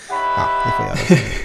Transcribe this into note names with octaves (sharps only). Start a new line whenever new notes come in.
D#4 G4 C#5 E5 F#5 B5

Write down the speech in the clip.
Ja, ni får göra det.